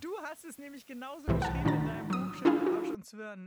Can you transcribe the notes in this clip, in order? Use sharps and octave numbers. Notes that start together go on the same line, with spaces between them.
C2 A2 C3 E3
F#5 A5
A2 D#3 D4 F#4 A#5 A6
F#3 D#6
D4 E4 F4 G#4 F5
F#4